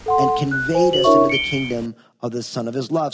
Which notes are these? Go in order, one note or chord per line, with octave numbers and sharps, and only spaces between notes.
A4 F#5 C6
F#6
C5 G#5
F#4 C5 F#7
D4 E4 A#4 C#5 E5 C#6
C#7 D7 G7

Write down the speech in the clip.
and conveyed us into the kingdom of the son of his love.